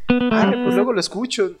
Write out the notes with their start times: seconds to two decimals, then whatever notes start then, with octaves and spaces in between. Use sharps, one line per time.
0.10 B3
0.21 B3
0.31 A3
0.42 G3
0.53 B3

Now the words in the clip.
Arre, Ah, pues, pues- luego lo escucho.